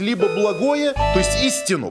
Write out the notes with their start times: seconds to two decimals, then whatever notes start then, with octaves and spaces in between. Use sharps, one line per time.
0.20 A4 B4 D#6
0.96 G#1 D5 E5 G#5 A5